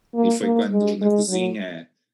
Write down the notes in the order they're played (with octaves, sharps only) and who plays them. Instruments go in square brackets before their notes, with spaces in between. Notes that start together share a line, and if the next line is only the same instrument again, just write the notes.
[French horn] A#3
A#3
G#3
G#3
F#3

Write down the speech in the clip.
E foi quando na cozinha